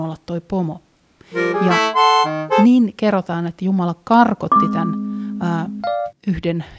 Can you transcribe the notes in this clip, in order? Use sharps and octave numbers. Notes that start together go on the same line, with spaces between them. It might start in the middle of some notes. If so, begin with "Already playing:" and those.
F3 G3 A#4
G3 G#4
A3 E4
A4 F#5 C6
D#3
G#4 A4 C5
G#3 C4 D6
D5 F5